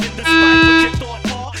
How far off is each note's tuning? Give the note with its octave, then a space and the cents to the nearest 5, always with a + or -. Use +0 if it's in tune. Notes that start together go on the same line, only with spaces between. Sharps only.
E4 -20